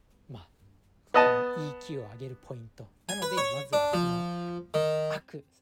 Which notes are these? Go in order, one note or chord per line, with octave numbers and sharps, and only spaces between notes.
B3 D#5 A5
G#5
B4
C#5
D4
F3
D#3